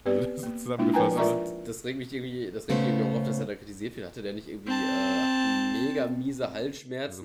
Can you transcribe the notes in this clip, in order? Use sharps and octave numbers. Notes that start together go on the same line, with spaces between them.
B3 C4 G4 B4 D5
A#3
G#3 A#3 D4 E4 F4
F3 A#4 B4 G5 G#5 A#5
F4 A#4 D5 E5 A#5 C#6
C#3 A3 B3 C#4 C5
C4 A5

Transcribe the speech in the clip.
Also das ist so zusammengefasst. Aber ne? das, das regt mich irgendwie, das regt mich irgendwie auch auf, dass er da kritisiert wird. Hatte der nicht irgendwie äh, mega miese Halsschmerzen?